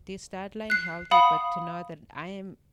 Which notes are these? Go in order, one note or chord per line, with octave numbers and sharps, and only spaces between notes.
F#6 C7
F5 F#5 B5 D#6